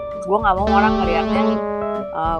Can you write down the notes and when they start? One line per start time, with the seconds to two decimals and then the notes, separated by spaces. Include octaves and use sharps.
0.67 A3 G4
1.26 G#3